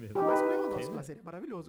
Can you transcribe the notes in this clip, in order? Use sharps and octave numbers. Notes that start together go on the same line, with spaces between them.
G4
D#4
B4